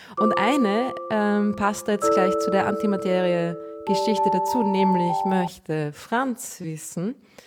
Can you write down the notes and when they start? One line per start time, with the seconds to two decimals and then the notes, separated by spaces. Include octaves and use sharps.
0.17 F4 C5 D6
2.02 E4 A4 D5 E6
3.87 G4 D5 A5
4.17 A5
4.48 A#5
4.79 A5
5.09 G5